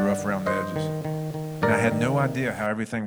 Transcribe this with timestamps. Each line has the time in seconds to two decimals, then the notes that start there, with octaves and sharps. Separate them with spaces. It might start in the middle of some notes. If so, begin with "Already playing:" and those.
Already playing: G2 D5 F#5
0.18 D#3
0.46 G2 C5 D#5
0.76 D#3
1.05 D#3
1.34 D#3
1.62 G2 A#4 D5
1.91 D#3
2.20 C3